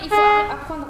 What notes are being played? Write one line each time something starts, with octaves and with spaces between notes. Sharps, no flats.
G#4